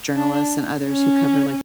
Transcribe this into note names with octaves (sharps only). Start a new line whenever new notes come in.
D4
C#4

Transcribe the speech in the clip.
journalists and others who cover like